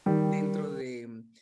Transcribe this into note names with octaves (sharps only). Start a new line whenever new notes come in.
D#3 G3